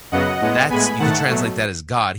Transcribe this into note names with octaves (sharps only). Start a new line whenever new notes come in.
F#2 C#3 F#3 B3 D#5 F#5
A2 G#3 B3
A2 G#3 B3 G#5 B5
G#2 D#3 A3 F#5 A5
B2 F#3 A3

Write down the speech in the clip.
That's, you can translate that as God.